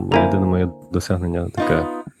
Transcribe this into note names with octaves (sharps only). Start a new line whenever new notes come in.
D3 A#3 E4 C5 G#5 A#5
B3 D#4 F4